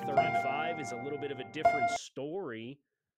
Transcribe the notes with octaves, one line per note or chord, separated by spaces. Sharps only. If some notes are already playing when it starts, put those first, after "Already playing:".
Already playing: A#2 G3 A#3 G5
F5
F5